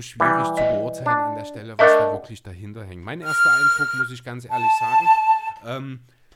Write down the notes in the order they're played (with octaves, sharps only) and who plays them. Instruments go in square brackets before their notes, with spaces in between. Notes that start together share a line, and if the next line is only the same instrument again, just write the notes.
[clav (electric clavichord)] E3 G3
[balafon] D#5
[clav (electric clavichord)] D4
[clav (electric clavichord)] A3 D4 F#5 [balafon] A#4 D#5 E5
[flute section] F6
A5